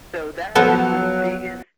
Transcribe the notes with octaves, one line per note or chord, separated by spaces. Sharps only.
F3 F#3 B3 A4